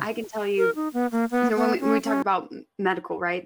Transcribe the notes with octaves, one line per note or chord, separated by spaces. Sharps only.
A#4
D#4
B3
A#3
B3
B3
C#4
C#4